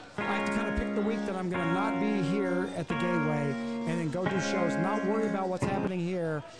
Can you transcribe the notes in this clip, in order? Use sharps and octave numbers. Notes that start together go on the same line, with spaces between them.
G#3 C#4 F4 A#4 C#5
F#3 C#4 F4 A#4 C#5
A#3 F4 A#4 C#5
G#3 C#4 F4 C5
C#3 F3 G#3 C4